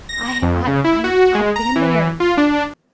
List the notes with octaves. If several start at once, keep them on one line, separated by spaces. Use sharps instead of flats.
A#6
F2
C#3
E4
F#4
G#3
A#5
E3
F4
D4